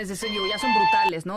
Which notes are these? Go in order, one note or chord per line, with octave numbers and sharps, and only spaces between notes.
C6
A5